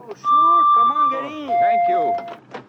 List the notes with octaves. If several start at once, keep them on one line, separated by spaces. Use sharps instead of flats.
D6
F5